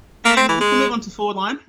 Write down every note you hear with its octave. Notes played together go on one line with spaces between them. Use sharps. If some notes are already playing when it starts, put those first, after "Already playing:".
A#3
C4
E3
G#3